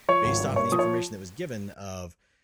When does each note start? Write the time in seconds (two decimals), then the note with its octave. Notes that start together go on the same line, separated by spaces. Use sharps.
0.08 F3 C#5 C#6
0.25 G#1
0.40 G2
0.56 A#3 C#5 C#6
0.72 F3 D#6
0.79 C#5 C#6